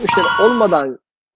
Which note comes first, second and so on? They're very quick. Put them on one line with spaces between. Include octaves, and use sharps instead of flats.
A#5 F6 B5 C#6 F#6